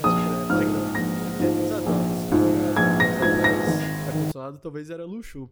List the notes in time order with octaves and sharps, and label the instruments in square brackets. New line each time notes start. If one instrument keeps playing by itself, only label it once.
[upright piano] A#1 D#6
G#2 F3 F6
A#1 A#6
G#2 F3
A#1
G#2 F3
A#1 G#6
A#6
G#2 F3 G#6
A#6
G#1
D#3